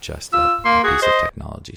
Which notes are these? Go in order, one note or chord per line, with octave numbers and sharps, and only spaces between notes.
F4 E6
A#3 C6
F#4 G#4
C5 D#5